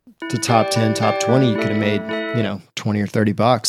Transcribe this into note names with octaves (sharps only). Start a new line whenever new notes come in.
E4
G4 D5 G5
E4
G4 D5 G5
A3
E4 A4 E5
A3
E4 A4 E5